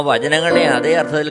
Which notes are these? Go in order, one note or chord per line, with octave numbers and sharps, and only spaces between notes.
A#4
B4
C5
B3 D4 F4 B4 C#5
A#4 C5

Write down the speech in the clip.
വചനങ്ങളെ അതേ അർത്ഥത്തിൽ